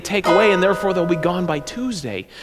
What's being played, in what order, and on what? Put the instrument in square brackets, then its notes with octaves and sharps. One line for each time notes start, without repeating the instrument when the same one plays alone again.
[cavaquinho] B4 C5 D#5 A#5